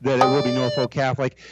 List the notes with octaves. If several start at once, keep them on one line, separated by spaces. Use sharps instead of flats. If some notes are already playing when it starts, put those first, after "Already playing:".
G#3 D5 G5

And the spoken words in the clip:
that it will be Norfolk Catholic.